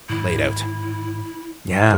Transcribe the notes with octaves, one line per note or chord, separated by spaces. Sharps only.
G#2 D#3 E4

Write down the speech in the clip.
laid out. Yeah.